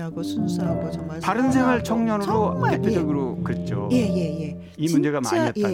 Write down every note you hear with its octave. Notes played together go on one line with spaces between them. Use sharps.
G2
F3
D5
E2 E5
E3
E3
E2 D5
E2
E3
F2
C3
F2
E3
F2
C3
F2 D5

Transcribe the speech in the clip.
하고 순수하고 정말 바른 생활 청년으로 정말, 대표적으로 그랬죠. 예, 예, 예. 이 문제가 많이었다면.